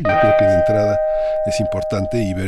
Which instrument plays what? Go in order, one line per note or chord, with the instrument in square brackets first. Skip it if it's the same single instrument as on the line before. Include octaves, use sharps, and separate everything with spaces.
[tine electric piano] D#5 G5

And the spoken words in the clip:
Yo creo que de entrada es importante y ver